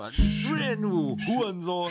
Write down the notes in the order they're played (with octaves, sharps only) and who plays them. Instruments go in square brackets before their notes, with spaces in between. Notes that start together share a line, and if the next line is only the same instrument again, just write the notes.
[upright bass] D#3 G#3